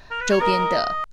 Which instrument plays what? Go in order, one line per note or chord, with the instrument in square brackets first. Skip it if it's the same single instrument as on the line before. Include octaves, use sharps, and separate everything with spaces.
[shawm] A#4
B4
C#5
[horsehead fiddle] A#4 [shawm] D#5